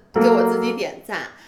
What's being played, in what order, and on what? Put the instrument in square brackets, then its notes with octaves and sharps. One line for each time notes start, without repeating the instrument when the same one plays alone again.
[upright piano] F#3 A4 A#4 [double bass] A#3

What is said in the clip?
给我自己点赞。